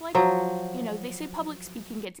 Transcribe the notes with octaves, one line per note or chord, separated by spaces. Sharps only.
F3 F#3